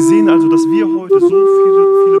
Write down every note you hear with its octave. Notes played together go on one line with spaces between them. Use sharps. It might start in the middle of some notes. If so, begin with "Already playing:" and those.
Already playing: E4
G4
F4
G4